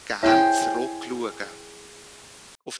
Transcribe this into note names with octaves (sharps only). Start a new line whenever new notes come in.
E4 G#4 C5 C#5 E5 G5